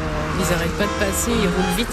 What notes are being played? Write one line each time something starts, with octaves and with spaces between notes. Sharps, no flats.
D#3 A5
E4 C5
C#3 F3
G5 G#5